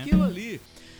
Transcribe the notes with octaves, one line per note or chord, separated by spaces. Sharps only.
F#3